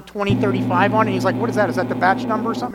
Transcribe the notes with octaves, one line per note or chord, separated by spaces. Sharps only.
A#2 G3 B3 C4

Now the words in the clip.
2035 on it. And he's like, What is that? Is that the batch number or something?